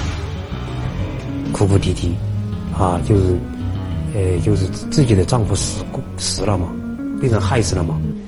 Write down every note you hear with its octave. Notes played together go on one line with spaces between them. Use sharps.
F#2
F#3
B1
B1
F1
F1
B2
C#4
D#3
D#3
A#1
F3
G#2
F#3
G#3
F2
D#2
D#2
B1
B1
B3
B3
F#2
F#2
D#2
D#3
D#3
G#1
C#3
G#3
A#3
F1
F2
F2
F1
F1
F#3
F#3
F#2
F#2
F#1
F2
A#3
A#3
C#4
G#3
F#2
F#2
D#2
D#2
D#3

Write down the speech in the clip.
哭哭啼啼，啊，就是呃，就是自己的丈夫死过死了嘛，被人害死了嘛，